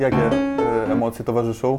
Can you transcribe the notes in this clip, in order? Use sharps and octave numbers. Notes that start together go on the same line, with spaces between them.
D2
C#4
A4
F#2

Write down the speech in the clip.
Jakie e, emocje towarzyszą?